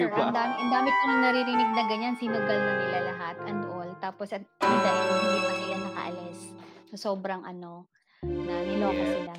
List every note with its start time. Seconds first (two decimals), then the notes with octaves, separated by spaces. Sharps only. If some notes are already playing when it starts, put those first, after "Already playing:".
0.10 G#3
0.31 A3
0.44 G5
0.58 C#6
0.73 G4
0.86 B5
1.07 A#4
1.35 G5
1.52 A4
1.73 C#6
2.27 G#2 C3 D#3 G4 G#4 C5
3.36 A2 D#3 F4
4.62 A2 F#3 G3 C#5 E6
8.23 D2 D4 F4 C5